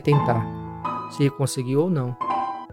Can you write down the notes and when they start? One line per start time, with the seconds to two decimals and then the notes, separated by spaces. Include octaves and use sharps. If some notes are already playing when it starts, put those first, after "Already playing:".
0.12 A2 E3 A5 C6
0.85 B5 D#6
2.21 C6
2.30 G5 B5